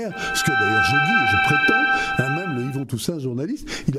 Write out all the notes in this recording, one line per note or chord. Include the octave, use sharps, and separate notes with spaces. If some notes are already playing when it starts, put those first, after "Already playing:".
G5 E6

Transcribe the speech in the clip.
ce que d'ailleurs je dis et je prétends, hein, même le Yvon Toussaint, journaliste, il